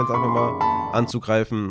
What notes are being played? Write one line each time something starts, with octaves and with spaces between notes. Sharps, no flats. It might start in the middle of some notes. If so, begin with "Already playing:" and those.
Already playing: C6 D6
B5 C#6
C6
B5 C#6
A5 B5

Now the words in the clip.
jetzt einfach mal, anzugreifen